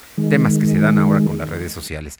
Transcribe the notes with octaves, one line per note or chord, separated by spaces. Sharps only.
D#3 G#3